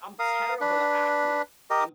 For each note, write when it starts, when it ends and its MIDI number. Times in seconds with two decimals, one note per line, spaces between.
0.19 0.54 70
0.19 0.54 77
0.19 0.54 87
0.61 1.42 62
0.61 1.42 71
1.70 1.84 67
1.70 1.84 70
1.70 1.84 75